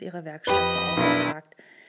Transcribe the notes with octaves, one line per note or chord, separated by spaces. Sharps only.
F2 G4 B4 D#5 B5
B1 D4 E4 A#4